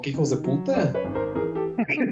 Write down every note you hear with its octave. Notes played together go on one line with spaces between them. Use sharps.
D#3
F#3
F#2 C5 D5
B4 C#5
G#1
A#4 C5
E3 G#4 A#4
G4 A4